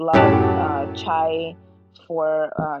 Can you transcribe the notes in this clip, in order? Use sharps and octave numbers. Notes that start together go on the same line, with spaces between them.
F#2 A2 F#3 G4 F#5 A5